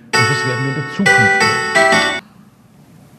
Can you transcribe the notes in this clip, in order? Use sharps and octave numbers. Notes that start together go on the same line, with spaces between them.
F#4 A4
G4 B4
F#4 A4
E4 G4
D4 F#4